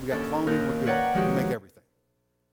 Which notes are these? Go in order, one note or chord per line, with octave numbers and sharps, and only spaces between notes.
D#2 C#4 D4 A4
D#2 A#2 A#4 F#6 G6
B4 C#5 D5 F#5 G5 A#5
D#3 F3 G#3 D#4 F#4 G4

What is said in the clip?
We got cloning. We're good. We can make everything.